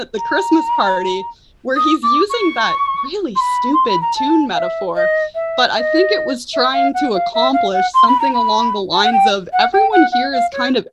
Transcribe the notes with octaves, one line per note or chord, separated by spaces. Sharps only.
A#5
D#6
D6
C#6
C6
B5
C6
B5
A#5
A5
F5
E5
D#5
E5
E5
D#5
E5
F5
F#5
F5
E5
F5
F#5
C6
B5
A#5
B5
A5
F#5
G5
F#5
G5
F#5
F#5
F5
C#5